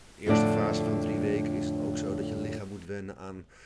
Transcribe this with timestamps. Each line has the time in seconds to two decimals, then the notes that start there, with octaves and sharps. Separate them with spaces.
0.26 F2 A2 D3 D4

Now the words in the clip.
eerste fase van drie weken is het ook zo dat je lichaam moet wennen aan,